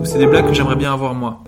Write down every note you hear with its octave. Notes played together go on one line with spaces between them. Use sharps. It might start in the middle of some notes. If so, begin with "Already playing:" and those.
Already playing: C#2 E3 G#4
A4
G#4
D2 G4